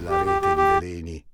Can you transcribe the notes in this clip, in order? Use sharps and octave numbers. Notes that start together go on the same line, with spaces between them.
G4
G4
G4
G4